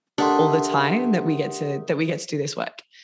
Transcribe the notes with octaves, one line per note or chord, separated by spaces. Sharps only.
D#3 A3 D4 G4 F#5 C6